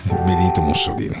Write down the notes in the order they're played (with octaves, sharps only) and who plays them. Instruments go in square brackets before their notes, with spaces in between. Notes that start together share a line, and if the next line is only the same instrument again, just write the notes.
[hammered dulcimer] F#4 G4 A4